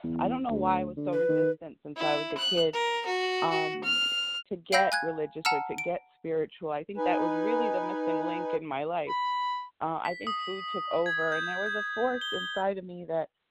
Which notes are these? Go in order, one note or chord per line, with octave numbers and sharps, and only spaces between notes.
E2
D2
D3
B4
D#3
E4
F#6
A#4
F#4
F#4
F6
F5 G5 B5 E6 G6 A#6
G#5 F#6 G#6
F#5 A5 A#5 E6 F6
D7
D#4 B4 G#5
B5
B6
D#6
G#6
G6
G6
G7
G7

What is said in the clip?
I don't know why I was so resistant since I was a kid um to get religious or to get spiritual. I think that was really the missing link in my life uh, I think food took over, and there was a force inside of me that